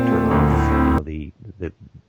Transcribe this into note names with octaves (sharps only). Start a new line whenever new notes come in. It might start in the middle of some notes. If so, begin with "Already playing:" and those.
Already playing: A#2 C4
A3
D2
A2
C4